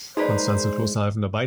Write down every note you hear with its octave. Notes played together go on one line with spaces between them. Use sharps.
F#3 G#3 A#3 D#4 B4 C5 D5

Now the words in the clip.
Konstanze Klosterhalfen dabei.